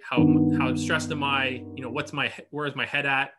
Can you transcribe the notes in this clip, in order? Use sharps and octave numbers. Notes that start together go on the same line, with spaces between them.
G2 D#3 B3